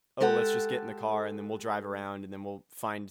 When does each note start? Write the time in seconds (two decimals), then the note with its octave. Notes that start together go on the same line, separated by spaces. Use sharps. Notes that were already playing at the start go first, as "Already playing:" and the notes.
0.20 G#3 G4 A4 F#5